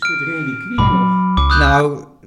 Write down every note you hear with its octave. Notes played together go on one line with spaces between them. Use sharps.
F6 D7
A1 G2 B2 B5 D6
F#3
C#2 D6
D#6 F#6 G6